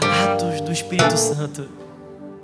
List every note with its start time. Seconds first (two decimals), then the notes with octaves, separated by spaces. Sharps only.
0.01 G2 F3 G3 A#3
0.99 A#2 E3 A3 D4 A4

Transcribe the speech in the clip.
Atos do Espírito Santo.